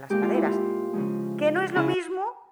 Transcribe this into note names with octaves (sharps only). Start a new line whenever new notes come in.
A#2 G#3 G4
F4
E4
F4
C#3 F3 G#3
C#3 E4